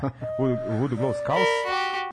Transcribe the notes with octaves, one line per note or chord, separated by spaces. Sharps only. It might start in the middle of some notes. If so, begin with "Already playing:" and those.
D#5
D5
A#4 B5
F#4 G4